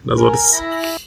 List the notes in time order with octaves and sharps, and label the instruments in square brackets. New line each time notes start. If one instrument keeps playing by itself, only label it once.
[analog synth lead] A#4 [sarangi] G#5
[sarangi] E4 [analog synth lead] A#6